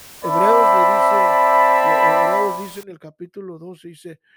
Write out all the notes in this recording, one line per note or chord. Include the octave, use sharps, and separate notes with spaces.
C4 D5 E5 A5 B5